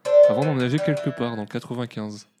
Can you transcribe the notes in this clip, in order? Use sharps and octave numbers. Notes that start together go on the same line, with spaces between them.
D4 A4 C5
B3
E3
E3
G3
E3